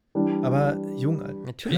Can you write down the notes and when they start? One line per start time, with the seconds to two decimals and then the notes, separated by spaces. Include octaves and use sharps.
0.15 E3 G3 D4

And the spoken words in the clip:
Aber Jung, Alter, Natürlich.